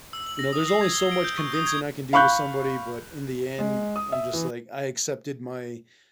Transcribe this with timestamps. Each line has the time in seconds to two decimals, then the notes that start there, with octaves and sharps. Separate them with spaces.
0.13 E6
0.27 F#7
0.39 A#6
0.53 D#6
0.68 C7
0.81 G#6
0.93 G7
1.11 D7
1.24 G6
1.38 C#6
1.54 D#6
1.67 G#6
2.13 F5 B5 C#6 F#6 G6
3.59 G#3
3.96 D#6
4.12 E5
4.33 E3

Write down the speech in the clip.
you know, there's only so much convincing I can do to somebody, but in the end, I'm just like, I accepted my,